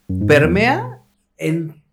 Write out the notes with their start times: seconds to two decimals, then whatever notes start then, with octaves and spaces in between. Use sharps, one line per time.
0.09 F#2
0.21 G#2
0.32 C3
0.44 E2
0.55 B2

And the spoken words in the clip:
permea en